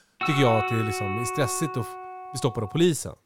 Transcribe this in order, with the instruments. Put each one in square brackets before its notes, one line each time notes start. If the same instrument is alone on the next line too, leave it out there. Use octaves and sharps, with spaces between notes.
[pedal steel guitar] F#4 F#5 E6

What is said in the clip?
tycker jag att det är, liksom, är stressigt att bli stoppad av polisen.